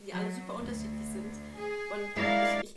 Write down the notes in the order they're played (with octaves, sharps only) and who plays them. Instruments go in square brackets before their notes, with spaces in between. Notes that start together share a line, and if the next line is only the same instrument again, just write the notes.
[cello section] F#3
D2
G#4
G#3 D4 E4 A#4 D5 F5